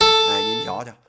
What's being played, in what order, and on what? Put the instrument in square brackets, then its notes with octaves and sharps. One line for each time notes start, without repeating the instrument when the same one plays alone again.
[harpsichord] A4